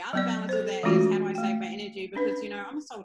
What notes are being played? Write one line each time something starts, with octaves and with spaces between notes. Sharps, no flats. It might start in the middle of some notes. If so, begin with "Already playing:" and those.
F#3 B3 D5
A4 C5
E3 G#3 A3 C#4 F4 F#4
A3 G5
C#4 D4 B4